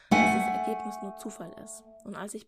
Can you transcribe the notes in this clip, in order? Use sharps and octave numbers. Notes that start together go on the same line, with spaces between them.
A3 E5 F#5 G#5